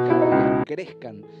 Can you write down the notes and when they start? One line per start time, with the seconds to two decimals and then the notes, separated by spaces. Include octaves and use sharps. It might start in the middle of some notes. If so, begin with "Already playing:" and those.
Already playing: B2
0.10 B2 E4
0.22 D#4
0.32 C#2